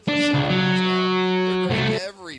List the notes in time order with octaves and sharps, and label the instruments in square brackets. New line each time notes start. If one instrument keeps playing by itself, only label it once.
[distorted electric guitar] D4
C#2
F#3
C2 A3